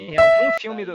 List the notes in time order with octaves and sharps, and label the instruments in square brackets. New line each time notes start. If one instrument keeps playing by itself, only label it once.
[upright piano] E5